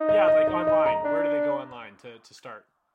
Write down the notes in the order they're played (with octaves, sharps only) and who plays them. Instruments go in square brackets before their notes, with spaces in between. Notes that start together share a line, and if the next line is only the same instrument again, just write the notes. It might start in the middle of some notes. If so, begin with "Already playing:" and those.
Already playing: [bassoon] D#4
[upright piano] D#5
D#5
D#5
D#5
A#5
[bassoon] D4